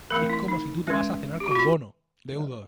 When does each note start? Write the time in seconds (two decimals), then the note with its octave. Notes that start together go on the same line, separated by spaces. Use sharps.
0.10 E3 A3 C4 A#4
0.30 E4
0.48 D#4
0.87 D#3 G#3 C#4
1.40 G4
1.48 F#4
1.55 F4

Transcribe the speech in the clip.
es como si tú te vas a cenar con Bono, de Claro, U2.